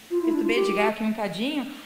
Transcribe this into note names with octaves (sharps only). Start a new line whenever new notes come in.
F4
E4
D4
F4
G4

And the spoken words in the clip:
perturbei Edgar aqui um bocadinho,